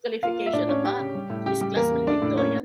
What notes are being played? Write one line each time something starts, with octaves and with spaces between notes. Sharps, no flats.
A#3 F4 F5
A#3
E5
A2 D4 D5
C#4 C#5
C#4 G4
C#3
G3
A2
C#3 G4
G3 G4
E2 A#3 A#4
C#3
A3 D4 D5
A2
A#3 C#4 C#5